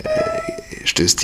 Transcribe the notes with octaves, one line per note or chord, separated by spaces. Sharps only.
D#5
E5
E5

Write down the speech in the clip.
äh, stößt